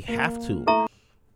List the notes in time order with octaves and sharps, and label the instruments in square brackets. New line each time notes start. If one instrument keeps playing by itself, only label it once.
[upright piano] A#3
[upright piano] A3 [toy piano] E4 A4 E5 A#5 C#6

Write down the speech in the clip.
have to